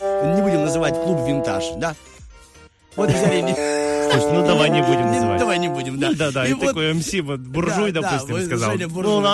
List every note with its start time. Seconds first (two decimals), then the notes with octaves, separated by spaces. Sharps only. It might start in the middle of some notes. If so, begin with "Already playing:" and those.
Already playing: G3
0.66 E3
2.98 D3
3.13 C3
3.28 D3
3.42 C3
3.57 D3
4.67 E3
4.72 F3